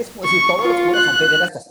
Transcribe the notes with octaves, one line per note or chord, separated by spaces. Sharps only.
C#6
F4
F#6